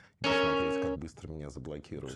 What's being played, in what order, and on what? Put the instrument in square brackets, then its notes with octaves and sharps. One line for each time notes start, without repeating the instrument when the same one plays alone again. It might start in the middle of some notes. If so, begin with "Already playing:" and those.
[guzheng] C#4 A#4 E5